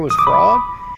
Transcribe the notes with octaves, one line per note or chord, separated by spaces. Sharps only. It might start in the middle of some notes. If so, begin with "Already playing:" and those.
D#6
D6
B5